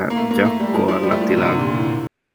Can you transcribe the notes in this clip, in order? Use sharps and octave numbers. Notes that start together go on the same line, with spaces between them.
A#3
A3
A#3
A3
G3
F3
F3
G3
A3
F3
D#3
C3
D3
C3
A#2
A2